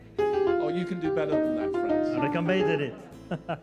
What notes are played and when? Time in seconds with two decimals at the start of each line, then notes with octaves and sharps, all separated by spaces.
0.19 G#4
0.33 G4
0.47 F4
1.04 G4
1.32 D#4
1.60 G4
1.74 F4
1.89 D#4
2.17 D4
2.45 G4
2.60 G#4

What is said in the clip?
Oh, you can do better than that, friends. Nou, dat kan beter dit.